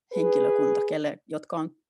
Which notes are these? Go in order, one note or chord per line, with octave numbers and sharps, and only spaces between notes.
G#4 B4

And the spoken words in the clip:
henkilökunta, kelle, jotka on